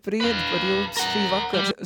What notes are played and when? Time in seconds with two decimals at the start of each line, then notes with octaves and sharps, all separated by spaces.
0.21 B4 F5
0.97 A#4 F#5
1.54 G3